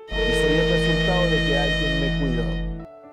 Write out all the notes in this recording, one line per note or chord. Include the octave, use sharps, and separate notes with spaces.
F#1 E3 A3 A4 A#4 D#5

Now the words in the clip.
y soy el resultado de que alguien me cuidó.